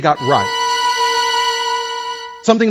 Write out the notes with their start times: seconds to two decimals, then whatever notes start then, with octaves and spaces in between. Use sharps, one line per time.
0.21 A#4 B5 F#6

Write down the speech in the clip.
got right. Something